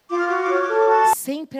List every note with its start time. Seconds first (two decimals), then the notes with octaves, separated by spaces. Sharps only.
0.10 F4 D6
0.19 F6
0.27 F#4 D6
0.35 F6
0.44 D6
0.48 C#5 F6
0.61 D6
0.67 A4 F6
0.77 D6
0.86 F#4 A5